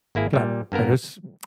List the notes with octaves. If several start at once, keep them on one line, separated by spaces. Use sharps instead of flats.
G#1 A#3 E4 G#4
A#2 G3
G2 A#3 B3 A#4